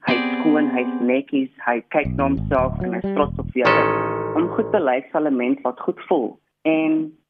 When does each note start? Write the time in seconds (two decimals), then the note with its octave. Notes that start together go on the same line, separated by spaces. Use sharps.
0.08 B3 C4 G4 G#4 D5
2.05 B1
2.19 E2
2.37 G#1
2.58 D1
2.81 F#3
3.04 G3
3.23 E1
3.65 A1 D#3 G#3 C#4 A4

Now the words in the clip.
Hy's skoon, hy's netjies, hy kyk na homself en hy's trots op wie hy is. Om goed te lyk sal 'n mens wat goed voel en